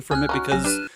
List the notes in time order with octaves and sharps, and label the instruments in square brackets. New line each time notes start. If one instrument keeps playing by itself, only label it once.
[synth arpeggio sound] C#2 [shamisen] G#4 [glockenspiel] F6 F#6
[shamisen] C#4 D#4 F#4
[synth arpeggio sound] A#1 F#3 A#6 [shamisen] G#5
[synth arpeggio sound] D4 G4 B4 [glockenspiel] F#6 D#7 E7